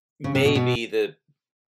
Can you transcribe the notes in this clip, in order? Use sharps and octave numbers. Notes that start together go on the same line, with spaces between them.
C#3
C3
B2
B2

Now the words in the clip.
may be the